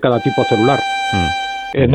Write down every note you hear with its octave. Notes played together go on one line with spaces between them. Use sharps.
G5